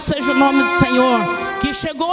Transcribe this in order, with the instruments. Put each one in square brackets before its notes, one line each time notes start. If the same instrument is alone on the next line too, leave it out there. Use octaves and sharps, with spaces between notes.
[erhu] F4
F4
F4
G4